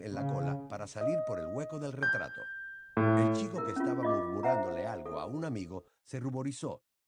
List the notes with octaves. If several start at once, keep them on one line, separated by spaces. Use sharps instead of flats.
C#3
D#5
G6
A2
E4 A#4
C#4 F4
F4 D#5 D6
C5 E5 F#5 A#5
A4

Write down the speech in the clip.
en la cola para salir por el hueco del retrato. El chico que estaba murmurándole algo a un amigo se ruborizó,